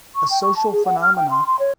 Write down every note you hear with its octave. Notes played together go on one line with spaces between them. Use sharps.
C#6
G5
C#6
A5
G#4
F#5
F6
G5
C6
C6
C#5